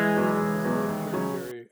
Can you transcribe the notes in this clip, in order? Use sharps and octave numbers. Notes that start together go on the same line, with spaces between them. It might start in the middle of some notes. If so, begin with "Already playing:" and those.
Already playing: E3 G#3
E2 B2 F#3 B3
E1
E2 B2 F#3 B3
D#2
C#3 F#3 C#4